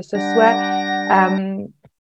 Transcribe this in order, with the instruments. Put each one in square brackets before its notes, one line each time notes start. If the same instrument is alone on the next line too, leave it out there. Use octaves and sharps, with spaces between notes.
[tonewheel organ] G3 D4 A#6 [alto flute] F#5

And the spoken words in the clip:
ce soit euh,